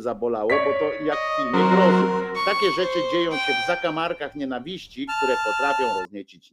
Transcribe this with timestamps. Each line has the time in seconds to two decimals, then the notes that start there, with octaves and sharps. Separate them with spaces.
0.50 C#5 D5 B6
1.11 D#5
1.54 F#3 C4 A#4
2.36 C#6
2.80 C5
3.31 G5
5.08 A5 F6